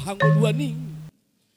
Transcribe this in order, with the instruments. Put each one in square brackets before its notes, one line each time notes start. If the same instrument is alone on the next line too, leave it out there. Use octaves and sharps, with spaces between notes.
[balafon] D#3 C#5